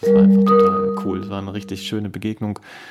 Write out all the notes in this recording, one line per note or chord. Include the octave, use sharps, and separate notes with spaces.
G3 A#4
A#4 D#6